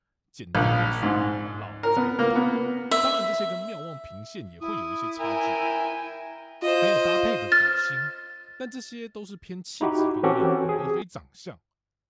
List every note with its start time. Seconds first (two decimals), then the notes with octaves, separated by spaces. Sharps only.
0.55 A#1
1.03 G#2
1.83 A#4
1.96 B3
2.19 A#3
2.35 B3
2.91 E5
4.61 E4 D#6
5.19 A#4 E5 G5 G#5
6.62 F4 C5 D#5
7.52 F6 A6
9.81 D#4 E4 F#4 G4
10.23 E3 C4 C#4 F#4 G4 A4
10.69 G#4